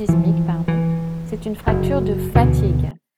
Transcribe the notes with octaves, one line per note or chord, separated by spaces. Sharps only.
E3 F3
E3
F#1
D2 B2 D3 E3